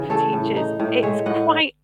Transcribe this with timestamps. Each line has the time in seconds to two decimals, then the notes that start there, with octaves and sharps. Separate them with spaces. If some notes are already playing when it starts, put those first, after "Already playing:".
Already playing: C#3 E3
0.10 A3 A4 C#5
0.33 A2
0.57 D#4
0.80 A2
1.03 G#3 C#5 E5
1.26 A2 D#5 F#5